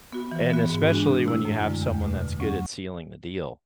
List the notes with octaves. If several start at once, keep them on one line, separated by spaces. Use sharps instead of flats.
B3 F#4
E3
B3 F#4
G#2
G#3 D4 F#4
B2
A3 E4
F#2
D3 G#3
E2
B2 A3
D3
F#3 C#4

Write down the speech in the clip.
And especially when you have someone that's good at sealing the deal.